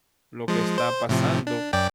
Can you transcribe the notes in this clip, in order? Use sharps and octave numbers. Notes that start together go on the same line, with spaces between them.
F3 G#3
C5
A2 C3 F3
D4
F#2 D5 G5